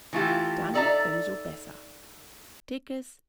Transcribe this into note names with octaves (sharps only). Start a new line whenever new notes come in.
E3 A3 E4 F4 G4
D#4 A4 D5 E5 A#5